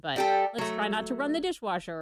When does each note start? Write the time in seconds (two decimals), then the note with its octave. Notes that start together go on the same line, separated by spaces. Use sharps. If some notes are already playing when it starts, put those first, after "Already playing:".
0.16 G3 G4 A4
0.58 F#3 A3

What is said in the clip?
but let's try not to run the dishwasher